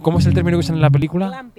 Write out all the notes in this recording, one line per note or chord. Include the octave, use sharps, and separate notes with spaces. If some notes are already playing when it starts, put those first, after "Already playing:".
F#2 C#3 C#4
C#3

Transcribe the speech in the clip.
¿Cómo es el término que usan en la película?